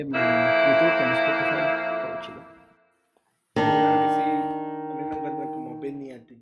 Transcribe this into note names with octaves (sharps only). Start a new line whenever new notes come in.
F2 A#3 E4
D#3 D4